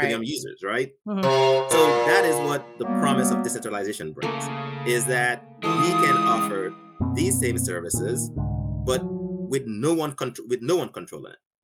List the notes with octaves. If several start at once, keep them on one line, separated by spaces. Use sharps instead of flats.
C3
A#2
F#3 G3 A#3 B3
C#3 A3 A#3
E3 G#3 F4 A4 D#6
F#2 B2 A#3 C4
A#2 D#3
C2 G#2 D3
F3 F#3